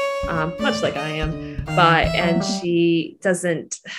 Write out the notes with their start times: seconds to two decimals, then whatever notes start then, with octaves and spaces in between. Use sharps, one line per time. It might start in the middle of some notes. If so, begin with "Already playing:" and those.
Already playing: C#5
0.23 D4
0.59 A3 D5
0.95 D#3 D#5
1.23 D#3
1.32 D3
1.58 D3
1.67 D#3 F5
2.03 E3 E5
2.21 F#3
2.40 G3